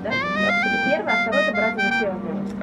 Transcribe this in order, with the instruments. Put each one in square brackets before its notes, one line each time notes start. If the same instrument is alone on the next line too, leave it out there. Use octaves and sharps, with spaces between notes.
[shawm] C5
D5
D#5
F5
G5
F5
D#5
F5
G5
G5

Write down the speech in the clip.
да? Абсолютно. Первое, а второе это браться за все возможности.